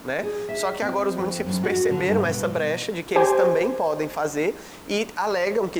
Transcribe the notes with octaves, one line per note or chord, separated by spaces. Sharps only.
G#4
E5
C4
F2
F#2
F#4
D3
G2
B2
G4 C5 G#5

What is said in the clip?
né? Só que agora os municípios perceberam essa brecha de que eles também podem fazer e alegam que